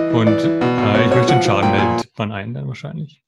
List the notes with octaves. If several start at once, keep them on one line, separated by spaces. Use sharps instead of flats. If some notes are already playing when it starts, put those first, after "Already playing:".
Already playing: E3 D#5
E3
E3 D5
E3
B2
B2
B2 C#5
B2 C#5
F3 F#5
F3
A#2 G5
A#2 G#5